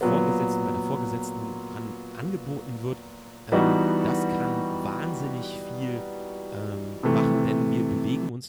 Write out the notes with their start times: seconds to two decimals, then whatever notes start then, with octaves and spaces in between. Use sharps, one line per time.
0.01 A#2 F#3 B3
3.52 E3 G3 B3 D#4 F#4
7.03 C3 E3 A3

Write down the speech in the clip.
Vorgesetzten, bei der Vorgesetzten an, angeboten wird. Ähm, das kann wahnsinnig viel ähm, machen, denn wir bewegen uns